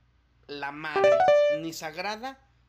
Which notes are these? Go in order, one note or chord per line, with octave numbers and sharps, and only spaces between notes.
G4
D5
E5
F#5
D5